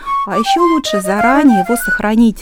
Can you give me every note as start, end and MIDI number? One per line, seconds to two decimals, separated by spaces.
0.03 0.23 85
0.32 0.40 86
0.45 0.53 79
0.57 0.77 84
0.86 0.98 75
1.03 1.11 75
1.16 1.33 77
1.33 1.42 63
1.47 1.61 79
1.64 1.77 77
1.80 1.92 90